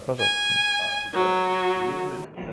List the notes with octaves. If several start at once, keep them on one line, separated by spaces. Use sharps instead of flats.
G#5
F#3